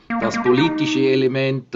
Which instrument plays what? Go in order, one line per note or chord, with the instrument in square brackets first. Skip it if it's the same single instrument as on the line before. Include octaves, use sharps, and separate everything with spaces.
[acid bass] A#3
G#3
A#3
G4
D#4